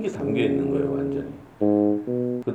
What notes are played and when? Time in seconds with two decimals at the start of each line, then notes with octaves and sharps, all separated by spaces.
0.21 C#3
1.61 G#2
2.07 B2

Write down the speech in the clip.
게 담겨 있는 거예요. 완전히. 그